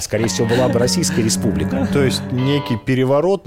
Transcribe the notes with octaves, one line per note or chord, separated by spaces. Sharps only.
F#2 A#4
G2 C#3 G3
D4 B4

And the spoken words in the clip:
Скорее всего, была бы Российская республика. То есть некий переворот,